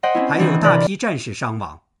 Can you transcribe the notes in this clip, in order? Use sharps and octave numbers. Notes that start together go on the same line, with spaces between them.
C5 D#5 F#5 G5
C4 C#4 E4
D#3 E3 D4
C3 A#4 D5 B5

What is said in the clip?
还有大批战士伤亡，